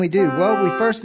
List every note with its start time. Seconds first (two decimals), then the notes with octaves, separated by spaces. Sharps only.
0.17 C4
0.47 G4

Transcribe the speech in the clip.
we do? Well, we first